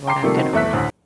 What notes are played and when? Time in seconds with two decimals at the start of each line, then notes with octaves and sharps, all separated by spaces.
0.07 G5 A#5 C6 D6 C7
0.22 C3 D#3 F3 G3 A3 A#3
0.36 D#3 C4 D#4 F#4
0.53 E2 A3 E5 F#6 B6
0.72 A1 D2 C5